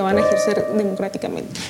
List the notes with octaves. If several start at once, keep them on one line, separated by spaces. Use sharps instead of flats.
C5 D5 D#5